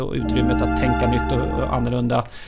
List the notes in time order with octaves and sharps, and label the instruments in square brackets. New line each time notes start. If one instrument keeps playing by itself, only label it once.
[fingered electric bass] C2 A3 [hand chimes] D#4 D5 [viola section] G4 F5 A5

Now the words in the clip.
och utrymmet att tänka nytt och, annorlunda